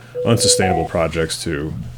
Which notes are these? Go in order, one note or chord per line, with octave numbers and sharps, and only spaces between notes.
B4
B4
F#5
F#4 F5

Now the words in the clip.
unsustainable projects to